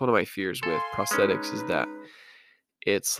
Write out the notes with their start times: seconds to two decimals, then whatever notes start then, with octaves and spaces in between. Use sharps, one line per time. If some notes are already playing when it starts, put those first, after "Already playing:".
0.63 A4 F5 G#5 C6
1.11 G#3 C#4 D#4 B4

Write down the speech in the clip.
one of my fears with prosthetics is that it's